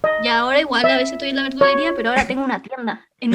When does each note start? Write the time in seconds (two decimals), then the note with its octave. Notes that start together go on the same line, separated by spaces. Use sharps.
0.04 D#5
0.84 E5
1.61 C#5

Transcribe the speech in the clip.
y ahora igual a veces estoy en la verdulería, pero ahora tengo una tienda en